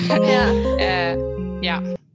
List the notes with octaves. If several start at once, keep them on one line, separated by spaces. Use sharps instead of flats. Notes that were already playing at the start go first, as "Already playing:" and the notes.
Already playing: F3
C5 D#5
G#3
G#4 C5
C#2
A#4
C4 C5
C#5
G#4 C5
C3
C#2
F#3
F#3